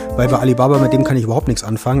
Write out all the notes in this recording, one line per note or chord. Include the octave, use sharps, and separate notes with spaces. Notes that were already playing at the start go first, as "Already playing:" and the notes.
Already playing: A3 C4
D4
D#4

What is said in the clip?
weil bei Alibaba, mit dem kann ich überhaupt nichts anfangen.